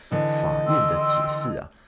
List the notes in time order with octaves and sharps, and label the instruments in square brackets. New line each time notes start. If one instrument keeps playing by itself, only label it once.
[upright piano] D3 E3 [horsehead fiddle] D#5
[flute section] G5 C6 E6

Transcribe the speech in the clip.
法院的解释啊，